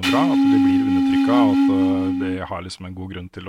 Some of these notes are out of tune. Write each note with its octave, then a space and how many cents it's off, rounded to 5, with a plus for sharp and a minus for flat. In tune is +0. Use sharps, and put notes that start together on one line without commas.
C#4 -20